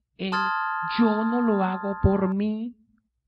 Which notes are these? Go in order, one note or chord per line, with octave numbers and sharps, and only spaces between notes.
A5 C6 D#6 F6 G#6 A6